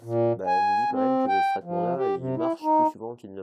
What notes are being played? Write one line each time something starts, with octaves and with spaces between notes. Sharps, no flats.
A#2
G#5
C4
G5
F3
G4
C3
E4
D#4